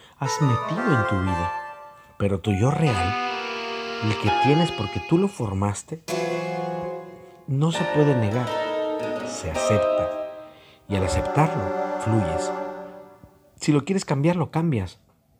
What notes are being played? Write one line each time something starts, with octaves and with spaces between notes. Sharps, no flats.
A4 B4 A#5
D5 D#6
G#3 A3
C4 F4 G4 C5
C6
D5 A5
F#5
B3 E4 F4 G4
A#3
C#3 F4 G#4 G#5
E3 F#3 F4 F#4 G#4 C5
G2 F3 G3 D4 A5 A#5
E4 B4
D#4 A4 A#4
B2 G#3
G2 C#4
D#4 E4 G4 C5 D#5 E5
F#3 G3 D4